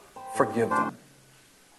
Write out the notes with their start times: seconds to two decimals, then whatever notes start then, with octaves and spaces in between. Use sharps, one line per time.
0.16 C5 G5 B5
0.35 A2
0.71 F#3 C#4 D4 C5 C6